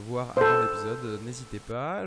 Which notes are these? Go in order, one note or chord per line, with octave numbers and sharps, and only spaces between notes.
A4 C5